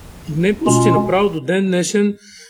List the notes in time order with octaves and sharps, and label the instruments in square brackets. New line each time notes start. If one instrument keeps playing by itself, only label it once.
[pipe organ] B2 G#3 C#4 F4